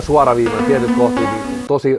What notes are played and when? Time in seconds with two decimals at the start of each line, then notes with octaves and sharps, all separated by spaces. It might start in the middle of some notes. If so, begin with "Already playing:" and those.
0.03 G#3
0.46 A#3
0.59 B3
0.73 A#3
0.88 B3
1.17 C#4
1.44 B3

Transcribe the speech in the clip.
suoraviivainen tietysti kohti niin tosi